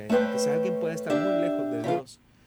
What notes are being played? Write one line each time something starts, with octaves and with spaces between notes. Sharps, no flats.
A3 C#4 B4 C5 G5
D4 G4 E5
C#3 E3 F3 F4